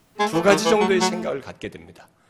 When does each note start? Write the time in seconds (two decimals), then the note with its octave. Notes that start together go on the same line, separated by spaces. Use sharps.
0.19 G#3 A3
0.35 E3
0.50 D#3
0.66 E3
0.81 F#3
1.01 F#3